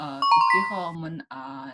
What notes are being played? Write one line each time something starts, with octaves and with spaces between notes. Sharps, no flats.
C#6
A#5
C6
B6